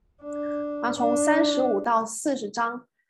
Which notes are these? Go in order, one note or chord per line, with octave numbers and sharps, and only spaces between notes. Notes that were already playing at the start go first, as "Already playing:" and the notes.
D4
D4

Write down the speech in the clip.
那从三十五到四十章，